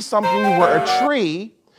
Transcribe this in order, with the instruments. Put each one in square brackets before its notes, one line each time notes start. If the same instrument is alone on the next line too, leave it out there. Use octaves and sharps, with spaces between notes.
[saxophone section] C5 [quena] A#5
[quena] G5
[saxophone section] G2 A3 [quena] F5
[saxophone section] F#3 A#3 D5 [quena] F#5